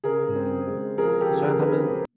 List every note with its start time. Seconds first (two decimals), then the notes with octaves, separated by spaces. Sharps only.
0.04 C#3 G#4 A#4
0.35 C4
0.67 G#3
0.97 F3 G#4 A#4
1.21 G4 A4
1.29 C#3
1.44 G#4 A#4
1.59 C4 B4
1.68 G#4 A#4